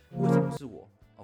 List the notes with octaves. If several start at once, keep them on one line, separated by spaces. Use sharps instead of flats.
C#3 F3 A#3